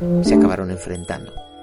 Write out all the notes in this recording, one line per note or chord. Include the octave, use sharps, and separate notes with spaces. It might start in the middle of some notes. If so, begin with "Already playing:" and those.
F3
A3 D4 G4